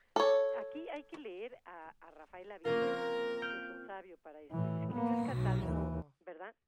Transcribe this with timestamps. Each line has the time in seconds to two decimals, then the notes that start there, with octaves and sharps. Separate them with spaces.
0.16 A4 C#5
2.65 A#3 C#4 F4 A#4
2.81 C4
3.42 F6 G6 D7
4.51 A2 E3
4.92 A#3 B3
5.28 B1 B2
5.62 D#2 E3